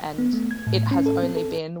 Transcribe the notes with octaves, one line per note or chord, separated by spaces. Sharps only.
B3
A3
G#6
A2
C#4
A4
C4
A4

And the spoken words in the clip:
and it has only been